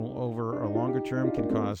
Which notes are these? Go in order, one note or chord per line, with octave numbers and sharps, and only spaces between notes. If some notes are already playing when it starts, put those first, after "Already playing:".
Already playing: D#4 G4
D4
D#4
F4
D#4 G4
D#4
D4 F4
A#3 D4
A3 C4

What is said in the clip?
over a longer term can cause